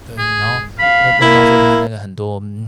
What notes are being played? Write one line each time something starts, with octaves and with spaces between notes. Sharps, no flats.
G#4
F5 B5
A#3 E4